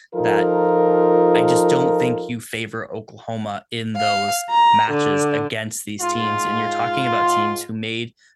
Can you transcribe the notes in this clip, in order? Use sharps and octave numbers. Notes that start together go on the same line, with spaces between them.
F3 D#4 F4 A4 A#4
F5
A#5
D3
G#2 F4